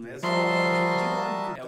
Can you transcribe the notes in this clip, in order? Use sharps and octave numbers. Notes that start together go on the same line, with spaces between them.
F3 G3 F#4 A#4 E5 A5 C6 D#6